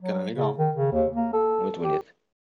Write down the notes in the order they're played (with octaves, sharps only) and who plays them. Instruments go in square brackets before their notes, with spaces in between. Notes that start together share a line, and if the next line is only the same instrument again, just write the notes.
[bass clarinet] F#3
C#3
D#3
C#3
D#2
A#3
A4
G4